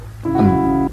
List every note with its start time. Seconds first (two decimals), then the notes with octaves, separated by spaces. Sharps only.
0.25 C#3 E4
0.35 F#4
0.44 C#3 E4
0.63 C#3